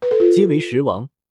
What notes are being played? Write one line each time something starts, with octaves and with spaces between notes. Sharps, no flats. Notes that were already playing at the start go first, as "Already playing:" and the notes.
B4
A4
F4